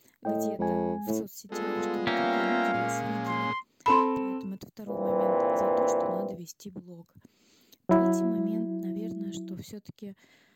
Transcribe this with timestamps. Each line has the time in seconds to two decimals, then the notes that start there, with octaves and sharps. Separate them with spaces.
0.25 A2 A4 D#5 G5
0.59 F2 G#3 G#5
1.07 A2
1.52 G3 G#3 B3 F4 A4
2.07 A#3 C#4 E5 F5 G5 A#5
2.74 A#2 G#3
3.27 C6
3.86 C4 A4 B5 C6 E7
4.87 G2 A#2 E3 C4
7.89 F#3 E4